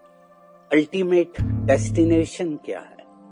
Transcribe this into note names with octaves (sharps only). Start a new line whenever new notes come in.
D1 G#2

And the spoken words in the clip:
अल्टीमेट डेस्टिनेशन क्या है?